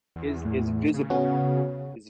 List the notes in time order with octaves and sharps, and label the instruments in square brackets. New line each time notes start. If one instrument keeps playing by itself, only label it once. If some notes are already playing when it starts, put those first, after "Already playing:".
[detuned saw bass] E2
[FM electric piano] A2
[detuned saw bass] C#3
[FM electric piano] B3 C#4 F#4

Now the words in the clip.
is is visible, is